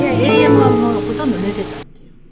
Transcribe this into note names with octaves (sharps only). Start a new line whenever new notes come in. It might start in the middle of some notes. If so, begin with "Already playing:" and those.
Already playing: B1 F4
A2 F3
A1 A4
B4
A2 F3 A4
G#4
B1